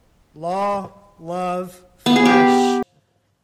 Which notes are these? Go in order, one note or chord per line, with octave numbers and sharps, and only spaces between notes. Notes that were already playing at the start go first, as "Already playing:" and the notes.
B3
G#4
G4